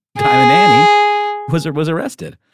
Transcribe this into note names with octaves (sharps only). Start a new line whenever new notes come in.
G#4